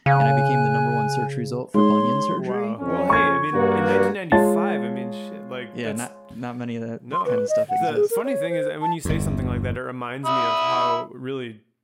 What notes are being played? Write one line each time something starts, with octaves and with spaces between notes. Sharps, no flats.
C#3 F5 G#5 F#6
G#3 D#4 G#4 C#5 C6
F2 C#4
C#6 G#6
G2 A#3 F#4
G#3 F4 C#5 A5 A6
C6
B4
D#5
F#5
G#4
A#4
C#5
C5
A5
G1 E2
E5 B5 D#6